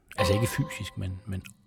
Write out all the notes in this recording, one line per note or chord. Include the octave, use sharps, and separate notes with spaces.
C4 C5 B5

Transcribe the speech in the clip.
Altså ikke fysisk, men, men